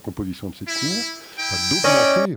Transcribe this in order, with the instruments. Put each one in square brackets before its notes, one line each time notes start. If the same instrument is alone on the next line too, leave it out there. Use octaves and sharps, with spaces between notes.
[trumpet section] E4
E4 G5
[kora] C#4 D5 D#5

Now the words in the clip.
composition de cette cour, enfin, d'augmenter